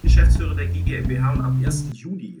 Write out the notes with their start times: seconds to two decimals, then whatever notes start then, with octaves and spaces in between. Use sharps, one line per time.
0.04 E1 A#1
0.35 F2
0.86 C3
1.05 C3
1.35 C3
1.67 D3